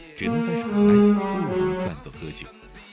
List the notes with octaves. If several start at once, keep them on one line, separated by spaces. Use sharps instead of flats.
A#3
G#3
G3
F#3